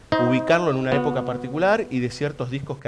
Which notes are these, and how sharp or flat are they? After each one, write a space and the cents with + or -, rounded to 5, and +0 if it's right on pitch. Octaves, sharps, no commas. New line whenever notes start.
D#4 +30 C5 -5 D#5 +0
B3 +0 F#4 -35